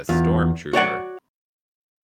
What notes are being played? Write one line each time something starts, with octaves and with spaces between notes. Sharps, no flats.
E2 F4
F#4 C#5 D5 F#5